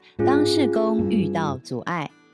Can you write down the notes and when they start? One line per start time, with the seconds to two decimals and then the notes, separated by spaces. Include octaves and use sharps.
0.19 G#2 C#4 F4 G#4
0.99 G2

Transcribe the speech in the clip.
《当事工遇到阻碍》，